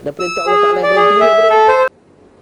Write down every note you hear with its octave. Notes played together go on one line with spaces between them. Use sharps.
E6
G#4
D5
G#4
E5
A4
C5